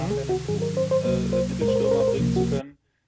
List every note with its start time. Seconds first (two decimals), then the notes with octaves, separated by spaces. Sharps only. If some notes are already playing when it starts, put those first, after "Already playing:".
Already playing: C#2 C3 D#3
0.10 G#4
0.29 F#4
0.48 G#2 D#3 F#3 G#4
0.62 A#4
0.77 C5
0.91 C5
1.04 C#2 C3 F#3 A#3 C5
1.33 C5
1.61 C2 A#2 G#3 A#4
1.68 C5
1.76 A#4
1.84 C5
1.91 A#4
2.00 C5
2.08 A#4
2.17 C#2 C3 F3 A#3
2.36 F#4